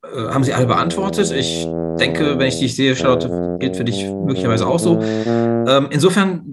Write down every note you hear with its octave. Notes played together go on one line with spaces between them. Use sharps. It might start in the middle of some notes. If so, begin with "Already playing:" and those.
E2
E2
F2
F#2
G2
F#2
A2
A#2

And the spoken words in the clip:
äh, haben sie alle beantwortet. Ich denke, wenn ich dich sehe, Charlotte, gilt für dich möglicherweise auch so. Ähm, insofern